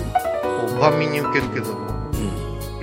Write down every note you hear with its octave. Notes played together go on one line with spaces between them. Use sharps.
F#5
E5
D5
D4 F#4 B4
B2
B4
A4 D5
B2
D4 B5 E6
A3
D4
D3
D3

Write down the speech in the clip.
こう万民に受けるけども、うん。